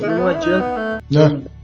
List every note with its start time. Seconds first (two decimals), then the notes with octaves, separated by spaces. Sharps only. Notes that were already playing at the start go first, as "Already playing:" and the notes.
0.03 G#3
0.09 A3
0.18 B3
0.26 C#4
0.35 E4
0.43 D#4
0.60 B3
0.77 A3